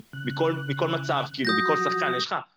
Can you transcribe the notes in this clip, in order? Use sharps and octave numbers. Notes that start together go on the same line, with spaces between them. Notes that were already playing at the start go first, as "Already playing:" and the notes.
C#3 F#6
F3 F#3 F#4 D#6 G6 A#6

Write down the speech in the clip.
מכל, מכל מצב, כאילו, מכל שחקן, יש לך